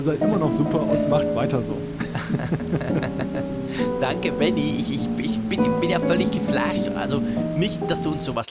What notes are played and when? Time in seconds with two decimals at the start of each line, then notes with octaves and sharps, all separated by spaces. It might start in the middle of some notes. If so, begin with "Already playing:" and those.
Already playing: C#3
0.21 A1 D#4 D#5
0.43 E4 E5
0.51 A1
0.66 D#4 D#5
0.81 A2
0.88 D4 D5
1.10 E2 D4 D5
1.41 E2
1.70 C#3
2.00 E1
2.30 E1
2.60 E2
2.90 C2 C#4 C#5
3.19 C2
3.34 C#4 C#5
3.50 C3
3.78 B1 B3 B4
4.09 B1
4.23 B3 B4
4.39 A2
4.69 A#1
4.98 A#1
5.28 A2
5.58 A1 B3 B4
5.87 A1
6.02 C#4 C#5
6.17 G#2
6.47 C2 D4 D5
6.77 C2
7.07 A#2
7.36 E3 D#4 D#5
7.66 F#1
7.81 G4 G5
7.96 F2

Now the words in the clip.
seid immer noch super und macht weiter so. Danke, Benny. Ich, ich, ich bin, bin ja völlig geflasht. Also nicht, dass du uns so was